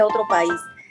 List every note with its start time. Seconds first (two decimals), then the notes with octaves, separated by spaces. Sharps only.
0.09 A5 C6
0.30 A#5 D6
0.49 E6 G6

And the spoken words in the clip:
a otro país,